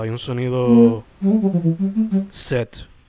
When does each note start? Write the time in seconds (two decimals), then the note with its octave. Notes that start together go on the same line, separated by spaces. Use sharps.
0.66 A#3
1.22 G3
1.31 A3
1.41 G3
1.52 F3
1.63 E3
1.79 G3
1.95 A3
2.11 G3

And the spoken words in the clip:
Hay un sonido set,